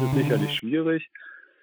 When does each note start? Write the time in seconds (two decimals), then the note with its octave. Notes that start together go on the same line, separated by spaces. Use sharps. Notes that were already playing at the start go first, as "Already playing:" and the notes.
Already playing: C3
0.13 D3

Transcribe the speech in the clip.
ist sicherlich schwierig.